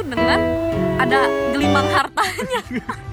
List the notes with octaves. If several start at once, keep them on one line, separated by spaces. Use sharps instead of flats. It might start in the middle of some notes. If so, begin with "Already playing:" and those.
E2 B3 E4
C#3 F#3
C#4 G#4 C#5 G#5
G2 D#4 G4 D5 F#5